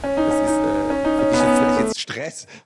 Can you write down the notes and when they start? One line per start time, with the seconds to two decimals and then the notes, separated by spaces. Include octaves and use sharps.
0.04 C#4
0.17 D#4
0.31 C#4
0.47 D#4
0.90 C#4
1.04 D#4
1.19 C#4
1.34 B3
1.40 C#4
1.47 B3
1.76 A3